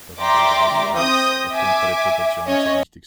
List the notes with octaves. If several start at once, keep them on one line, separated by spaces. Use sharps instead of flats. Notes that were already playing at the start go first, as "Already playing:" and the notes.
D5 E5 G5 A#5 C6 D6
C4 D#6 G6 A#6
E5 G#5 D6
C#4 C#5 D#5